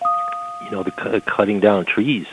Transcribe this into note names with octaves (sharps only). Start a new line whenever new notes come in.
F5 D#6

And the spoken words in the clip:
you know the c- cutting down trees.